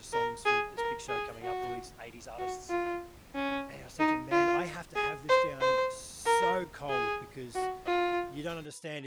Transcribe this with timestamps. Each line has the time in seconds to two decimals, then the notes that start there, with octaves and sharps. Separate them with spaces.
0.13 A#4
0.45 G#4
0.77 A#4
1.09 G#4
1.42 F#4
2.39 F#4
2.70 F4
3.35 C#4
4.00 D#4
4.31 F4
4.95 G#4
5.29 C5
5.61 C5
6.25 A#4
6.90 G#4
7.54 F#4
7.86 F4